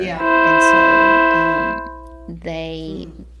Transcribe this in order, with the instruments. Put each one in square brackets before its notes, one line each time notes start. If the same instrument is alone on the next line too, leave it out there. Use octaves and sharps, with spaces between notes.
[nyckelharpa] E4 C5